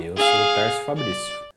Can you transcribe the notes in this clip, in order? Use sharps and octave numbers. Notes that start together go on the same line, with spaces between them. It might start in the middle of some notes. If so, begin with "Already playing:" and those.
G#4 F5
D5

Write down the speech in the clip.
E eu sou o Tarso Fabrício.